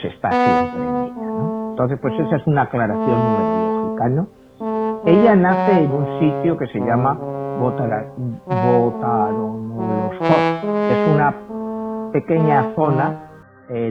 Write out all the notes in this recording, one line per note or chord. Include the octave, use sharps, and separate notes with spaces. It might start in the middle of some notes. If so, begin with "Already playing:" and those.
B3
B3
A3
A3
A3
A3
G#3
F#3
C#3
B2
C#3
F#3
A3
F#3
E3
G#3
A3
A3
D#3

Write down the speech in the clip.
está siempre en ella, ¿no? Entonces, pues esa es una aclaración numerológica, ¿no? Ella nace en un sitio que se llama Botaronoloskop, que es una pequeña zona eh,